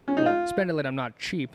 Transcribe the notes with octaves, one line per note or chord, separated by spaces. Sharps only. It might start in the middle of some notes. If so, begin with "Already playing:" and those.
C#4
D#4
F4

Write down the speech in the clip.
Well, Spend it like I'm not cheap.